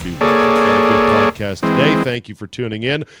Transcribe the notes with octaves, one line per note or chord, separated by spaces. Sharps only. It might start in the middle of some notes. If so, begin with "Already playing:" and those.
A#3 G#4 A4 C#5 D5
E3 G#3 C4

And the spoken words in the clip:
be worth it. Got a good podcast today. Thank you for tuning in.